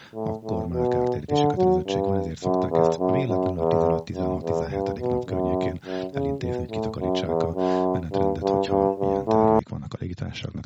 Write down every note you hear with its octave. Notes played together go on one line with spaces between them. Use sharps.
A2
A2
B2
D3
F#3
G2
F#2
E2
F#2
F#2
E2
F#2
E2
G2
B2
F#2
F#2
C#3
B2
A2
F#2
E2
F#2
G2
G2
G2
G2
A2